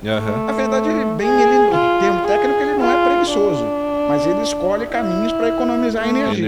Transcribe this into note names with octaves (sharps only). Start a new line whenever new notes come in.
A3
G#4
F4
G#4
F4
D4
E4
A3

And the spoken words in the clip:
Uhum. Na verdade, ele, bem, ele, o termo técnico, ele não é preguiçoso, mas ele escolhe caminhos para economizar energia.